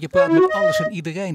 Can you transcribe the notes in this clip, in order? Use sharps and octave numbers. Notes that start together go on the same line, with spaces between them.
C#5
E4
F#4
D#5